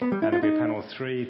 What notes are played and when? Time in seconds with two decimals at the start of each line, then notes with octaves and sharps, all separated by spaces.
0.02 B3
0.12 G3
0.22 E4
0.32 F4
0.43 D#4